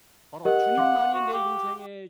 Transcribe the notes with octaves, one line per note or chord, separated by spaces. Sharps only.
G4 A#4 D#5 F#5
F5 C6 D6
F#4
G4